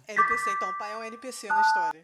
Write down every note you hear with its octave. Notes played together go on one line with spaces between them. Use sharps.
D6 G6 A6 B6
A5 D#6 F#6